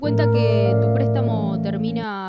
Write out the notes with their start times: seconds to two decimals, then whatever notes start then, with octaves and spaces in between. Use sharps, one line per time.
0.03 A2 F3 A3 C#4 A#4
0.19 A#4
0.35 D5
0.50 E5
0.66 A2 F3 A3 C#4 F5
1.27 E3 A3 C#4
1.88 C#4